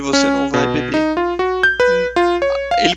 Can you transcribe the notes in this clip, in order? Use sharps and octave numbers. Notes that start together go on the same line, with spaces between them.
C#4
B2
D#4
F4
F#4
G6
B4
F4
C#5
F5